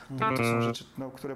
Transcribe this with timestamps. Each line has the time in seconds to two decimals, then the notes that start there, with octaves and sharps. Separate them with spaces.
0.22 A3
0.30 C3
0.39 A#2